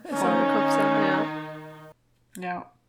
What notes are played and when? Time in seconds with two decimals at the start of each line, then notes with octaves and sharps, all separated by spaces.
0.13 D#3 C#4 D#4